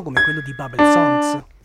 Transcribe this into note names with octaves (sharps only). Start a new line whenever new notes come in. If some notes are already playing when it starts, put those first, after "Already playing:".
G#6
D4